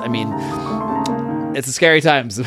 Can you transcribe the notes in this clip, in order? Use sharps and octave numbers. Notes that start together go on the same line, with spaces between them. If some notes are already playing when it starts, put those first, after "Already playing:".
Already playing: A3 C6
C#3 A5
D#2 A#5
D#2 D#6
A3 C#6
C6
C#3 A5
A#5
A#3
D#3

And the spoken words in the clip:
I mean it's a scary times.